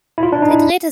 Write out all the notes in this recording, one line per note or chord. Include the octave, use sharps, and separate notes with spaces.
E4
F4
D4
D#4
E4